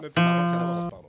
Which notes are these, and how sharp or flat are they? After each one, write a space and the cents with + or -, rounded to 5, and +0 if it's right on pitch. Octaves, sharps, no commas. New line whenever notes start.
F3 -20